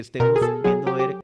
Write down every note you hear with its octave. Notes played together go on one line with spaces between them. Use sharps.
B2 A#4
G#4
B2 A4
F#3 G#4
F#3 G4
G4